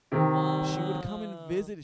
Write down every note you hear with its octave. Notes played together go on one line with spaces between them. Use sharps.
C3 D#3